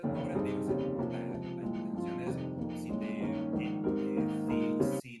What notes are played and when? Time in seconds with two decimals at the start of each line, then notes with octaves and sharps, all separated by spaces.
0.03 F1 D#2 C#3
0.35 G2 G3 C4 D#4 G#4
0.67 F1 D#2 C#3 G3 C4
0.98 C3 F3 A#3 C#4
1.30 C#2 C3 F3
1.62 C2 A#2 F3 G#3
1.93 G2 F3 G#3 C4 F4
2.25 F1 F2 C3 D#3 G3
2.57 F2 D#3 A#3
2.89 C2 A#2 G#3 C#4
3.21 G2 D#3 A#3 C#4
3.52 A#1 G#2 D#3
3.84 G#2 G3 C4 D#4 A#4
4.16 G#2 D#3 A#3
4.47 A#2 G#3 D#4 A#4
4.80 C#3 G3 C4